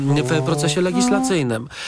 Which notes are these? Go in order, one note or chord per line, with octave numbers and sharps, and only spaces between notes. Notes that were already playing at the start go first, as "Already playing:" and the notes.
D3
B2
C3
D3
B3
C4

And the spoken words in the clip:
w procesie legislacyjnym.